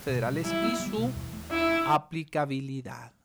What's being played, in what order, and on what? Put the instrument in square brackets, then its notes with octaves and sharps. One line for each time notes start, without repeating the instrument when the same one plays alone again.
[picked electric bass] B2
G3
[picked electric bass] G3 [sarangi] E4
[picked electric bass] B3
G3
B2
E2
A3
[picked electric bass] D4 [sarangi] E4
[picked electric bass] D4